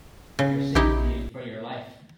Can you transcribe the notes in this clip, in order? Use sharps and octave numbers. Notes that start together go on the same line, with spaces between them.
C#3
A#1 D#4 E4 G4